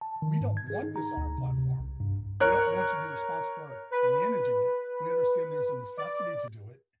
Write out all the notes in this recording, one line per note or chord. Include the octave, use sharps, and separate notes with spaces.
A5
D#3
G#2
G#6
G#4
D#4
A#5
D2
C3
C3
C2
G2
A#4 C#5 F#6
B4
D5